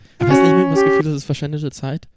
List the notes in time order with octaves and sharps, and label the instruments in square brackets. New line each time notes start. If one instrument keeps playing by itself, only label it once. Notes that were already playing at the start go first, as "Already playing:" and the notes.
[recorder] F4
[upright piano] C#4 [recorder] F#4
[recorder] G4